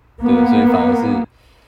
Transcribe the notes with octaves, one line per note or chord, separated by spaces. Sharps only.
A#3 B3